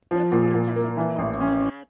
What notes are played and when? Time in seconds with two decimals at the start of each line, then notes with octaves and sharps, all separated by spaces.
0.11 F3
0.32 A#2
0.54 A#2
0.76 A#3
0.97 E3
1.19 A1
1.41 C#4